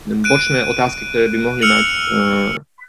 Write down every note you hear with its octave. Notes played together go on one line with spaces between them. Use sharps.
F#6 D7 D#7
E6 F6 C#7 F7 F#7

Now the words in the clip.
bočné otázky, ktoré by mohli mať uh,